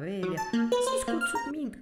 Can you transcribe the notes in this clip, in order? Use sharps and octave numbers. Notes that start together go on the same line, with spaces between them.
F#3
A5
A#3
B4
C5
A#3
F6
A#5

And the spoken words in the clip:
veel ja siis kutsud mind